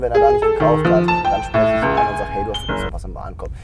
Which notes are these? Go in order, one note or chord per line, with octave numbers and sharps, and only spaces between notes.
G#4
A4
D#3
F3
A5
G5
A2
C#2
G#5
G7
F#1